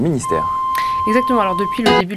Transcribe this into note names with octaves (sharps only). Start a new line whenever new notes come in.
C6
B3 G#4